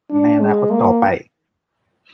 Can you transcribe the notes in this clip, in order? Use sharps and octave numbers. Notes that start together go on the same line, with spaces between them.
D4
G#3
A#3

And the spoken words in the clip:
ในอนาคตต่อไป